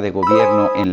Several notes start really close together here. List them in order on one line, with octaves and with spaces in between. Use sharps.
B5 E6 C5 D#6 G#5